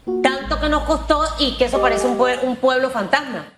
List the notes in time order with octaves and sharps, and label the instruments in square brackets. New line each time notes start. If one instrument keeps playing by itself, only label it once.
[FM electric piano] A#3 F4 F#4
A1 G#3
[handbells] G4 D#5
[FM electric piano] G#5